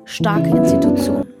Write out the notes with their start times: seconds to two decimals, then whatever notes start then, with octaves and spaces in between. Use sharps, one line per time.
0.20 E3
0.36 C#3 E4
0.52 B3 E4
0.67 F#2
0.84 B3 D4
0.99 B3 C#4